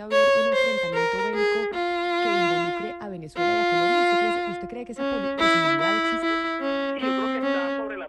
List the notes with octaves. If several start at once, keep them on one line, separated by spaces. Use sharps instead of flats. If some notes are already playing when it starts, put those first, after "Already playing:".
C#5
C5
A#4
G#4
F4
F4
C#4
E4
E4
E4
C#4
C4
C#4